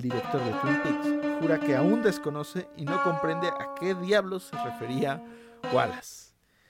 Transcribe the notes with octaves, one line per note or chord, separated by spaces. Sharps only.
B3
A#3
B3
C#4
D4
D4
D4
D4
D4
D4
D4
C#4
A#3
B3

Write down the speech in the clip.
director de Twin Peaks jura que aún desconoce y no comprende a qué diablos se refería Wallace.